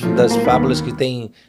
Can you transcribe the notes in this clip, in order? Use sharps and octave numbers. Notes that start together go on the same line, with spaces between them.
A2 F3 F#3 A3 C4
F3
A#3
D#2 D#3 G3 B3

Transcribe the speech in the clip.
uhum. das fábulas que tem